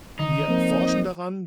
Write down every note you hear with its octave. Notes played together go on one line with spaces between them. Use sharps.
D3 D#3 D#4
F3 A#3 C4 A#4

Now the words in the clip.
Wir forschen daran.